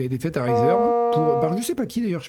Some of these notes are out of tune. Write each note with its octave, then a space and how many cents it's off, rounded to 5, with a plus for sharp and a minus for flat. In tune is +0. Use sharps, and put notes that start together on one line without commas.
A#3 +25